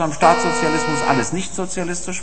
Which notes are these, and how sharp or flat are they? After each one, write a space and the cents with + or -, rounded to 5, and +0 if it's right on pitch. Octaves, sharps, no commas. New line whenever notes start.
B3 +0 A#4 -15